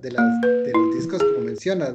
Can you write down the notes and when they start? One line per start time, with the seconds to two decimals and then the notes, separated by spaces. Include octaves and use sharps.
0.18 A#3
0.43 B4
0.74 E4
1.20 G#4